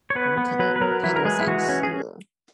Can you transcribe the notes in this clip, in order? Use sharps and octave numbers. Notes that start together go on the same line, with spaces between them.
C#5
B3 B4
B3
F#3 B4
B4
F#3 A#4
E3 E4
A#4
G#3 G#4
E4
E3 F#4
C#4
G#4